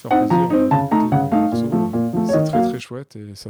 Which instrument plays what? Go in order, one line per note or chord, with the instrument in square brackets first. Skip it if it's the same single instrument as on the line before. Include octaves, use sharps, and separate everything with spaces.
[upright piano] C4 D#4 F#5
F3 A#5
C4 D#4
C#3 A5
A3 D#4 A#5
C#3 F#5
A3 D#4 F5
A#2
F3 A3
A#2
F3 A3
C#5
D#3 D#5
F#3 A#3 F5